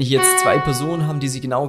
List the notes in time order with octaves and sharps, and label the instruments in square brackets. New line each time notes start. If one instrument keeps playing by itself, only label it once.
[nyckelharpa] F#4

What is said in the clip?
ich jetzt zwei Personen habe, die sich genau